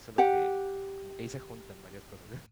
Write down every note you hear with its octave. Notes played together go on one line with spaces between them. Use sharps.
G4 F#5